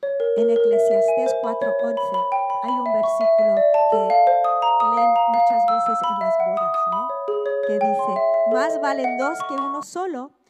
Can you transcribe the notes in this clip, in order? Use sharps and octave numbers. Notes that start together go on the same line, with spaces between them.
C#5
A#4
A#4
A#4
E5
E5
G#5
C5
B5
C#5
C#5
B5
B5
G5
B5
B5
E5
C#6
E5
E5
D5
A5
A4
F5
C5
D#6
A#5
D#6
F5
A#5
F5
F5
E6
E6
B5
E5
F#5
D#6
D#6
B5
C#5
G#4
C#5
C#5
G5
C6
E5
E5
A4
D#5
D#5
F#5
F6
C#6
C#6